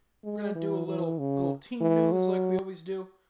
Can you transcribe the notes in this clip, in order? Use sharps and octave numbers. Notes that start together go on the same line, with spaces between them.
G#3
E3
E3
C#3
E3
F#3